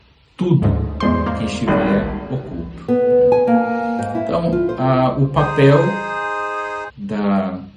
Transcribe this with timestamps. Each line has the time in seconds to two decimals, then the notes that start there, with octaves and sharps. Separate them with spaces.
0.62 D2 G#2
1.00 E2 G#3 C5 D5 C6
1.26 A#3
1.67 D#1 G#1 D#3
2.88 B3
3.32 G#5
3.47 A#3
3.99 G#2
4.15 E4
4.53 F4
4.69 C5
5.37 D#4 G#4 C5 D#6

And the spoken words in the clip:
tudo que estiver oculto. Né? Então, a, o papel da,